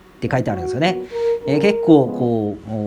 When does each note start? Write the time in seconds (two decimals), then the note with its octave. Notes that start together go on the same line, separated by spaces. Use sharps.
0.21 F3 B3
0.51 F#4
0.82 A#2 F#3 B3 F#4
1.12 A#4
1.43 C#3 F#3 C#4 A#4
2.03 C#3 F3 G#3 B3